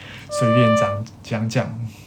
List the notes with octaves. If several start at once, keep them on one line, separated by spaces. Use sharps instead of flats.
D5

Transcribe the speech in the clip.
随便讲讲讲。